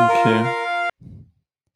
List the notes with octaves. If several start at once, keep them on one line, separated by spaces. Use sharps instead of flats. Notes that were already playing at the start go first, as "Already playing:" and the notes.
Already playing: F4
A#4
F5